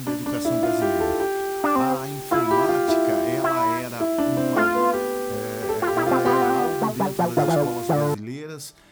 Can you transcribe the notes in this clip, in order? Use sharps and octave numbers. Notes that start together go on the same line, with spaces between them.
D4
D4
E4
F4
G4
A4
G4
D4
C4
E4 F4
G4
F4
E4
E4
E4
D4
C4
A3 F4
B3
G4
G4
A4
F4
G4
E4
F4
C4
B3 G4
C4
B3
C4
B3
A3
G3
F3
D3 F4
E3
D3
E3
D3